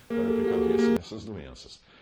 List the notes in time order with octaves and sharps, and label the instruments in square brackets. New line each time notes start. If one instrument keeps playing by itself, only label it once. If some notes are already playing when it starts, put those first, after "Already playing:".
[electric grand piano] A#3 [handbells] G#4 A#4
[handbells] G4 A4
[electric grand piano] A#3 [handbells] F#4
[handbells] G4
G#4
[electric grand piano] A#3 [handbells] G4